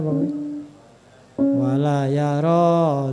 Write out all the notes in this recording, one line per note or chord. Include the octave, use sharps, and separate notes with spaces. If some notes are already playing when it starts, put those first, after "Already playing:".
C#4
D4
C#4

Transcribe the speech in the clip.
apa? Wala yara